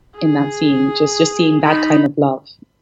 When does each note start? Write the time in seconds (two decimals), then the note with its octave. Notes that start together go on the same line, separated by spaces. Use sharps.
0.16 G#4
1.62 D#4 B5